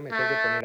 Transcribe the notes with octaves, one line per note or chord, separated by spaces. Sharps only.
A3